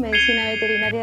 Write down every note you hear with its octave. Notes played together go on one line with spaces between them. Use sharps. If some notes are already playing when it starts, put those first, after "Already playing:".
G#6 C7 C#7 D#7 F7 G7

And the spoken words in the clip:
medicina veterinaria